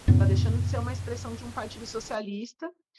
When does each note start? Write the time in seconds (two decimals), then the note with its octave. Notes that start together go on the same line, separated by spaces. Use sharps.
0.08 F#2 A2 C#3 B3